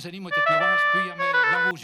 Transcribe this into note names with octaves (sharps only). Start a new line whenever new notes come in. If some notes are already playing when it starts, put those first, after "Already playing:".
D5
E5
D5
C#5
B4
A4
B4